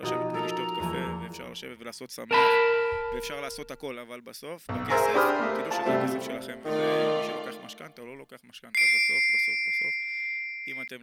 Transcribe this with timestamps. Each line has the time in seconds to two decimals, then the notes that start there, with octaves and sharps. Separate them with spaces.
0.03 B2 F3 D#4 F#4 G4 D#5
0.34 A4 A#4 A#5
0.80 E2 F3 A#3
2.31 A#4 A5 B5
4.69 B1
4.89 G#4 A#4 C5 E5 G#5
5.14 D4 G4 C5 B5 D#6 F6
5.39 A3 A#3
5.71 F4 A5
5.85 C3 G3 A3 C4
6.65 D#3 A3 F4 D5
8.75 C7 D7